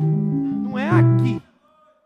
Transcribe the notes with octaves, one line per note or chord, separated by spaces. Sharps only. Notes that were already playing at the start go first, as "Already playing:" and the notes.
Already playing: D#3 E4 G4
G#3
C#4
G#3
G#3
B2 E4
G3